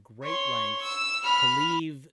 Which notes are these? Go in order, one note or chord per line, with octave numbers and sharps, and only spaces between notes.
C#5 C6
E6
B5 F6